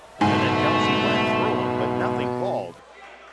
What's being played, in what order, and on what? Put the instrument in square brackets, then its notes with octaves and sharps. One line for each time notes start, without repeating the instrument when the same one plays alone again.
[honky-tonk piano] F#1 G#2 G#5 [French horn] B2 [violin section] A3 E5